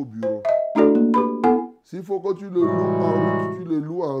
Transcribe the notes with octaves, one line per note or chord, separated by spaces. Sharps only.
C5
D#5 E5
A3 D4 E4 F#4 A4 D5
A#3
G4 B4 B5
B3 E4 A4 F#5 G#5
A2 C3 E3 G3 G#3 F#4